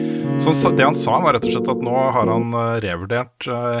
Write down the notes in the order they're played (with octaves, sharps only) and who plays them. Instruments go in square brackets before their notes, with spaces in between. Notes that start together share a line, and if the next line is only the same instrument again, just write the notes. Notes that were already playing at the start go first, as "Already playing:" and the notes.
Already playing: [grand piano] D#3 A#3 C#4 F4
[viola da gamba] C#3
[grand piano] F#3 A#3 F4 A4
F#3 A#3 F4 A4
F3 A3 C4 F4 A#4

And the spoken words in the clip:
Så det han sa, var rett og slett at nå har han eh, revurdert eh,